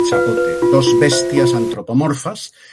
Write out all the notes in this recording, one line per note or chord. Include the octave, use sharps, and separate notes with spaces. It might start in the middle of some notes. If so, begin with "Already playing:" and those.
Already playing: F4
B4 F5
B4
F4
F4
C5 E5
F4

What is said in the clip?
Chapote, dos bestias antropomorfas